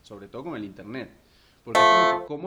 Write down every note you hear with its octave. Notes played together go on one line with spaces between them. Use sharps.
F3 A3